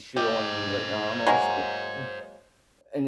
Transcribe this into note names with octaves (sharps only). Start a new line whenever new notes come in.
G4 C5 D#5
F#3 G#3 A#3